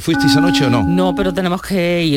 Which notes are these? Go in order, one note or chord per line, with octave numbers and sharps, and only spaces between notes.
C#4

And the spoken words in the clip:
¿Fuisteis anoche o no? No, pero tenemos que ir.